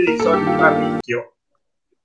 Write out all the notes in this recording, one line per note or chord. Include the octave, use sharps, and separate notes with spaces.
A#3 A#4
A4
G2
G4
D#3
F4
D4 F4
A#3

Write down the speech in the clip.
dei soldi di Marricchio.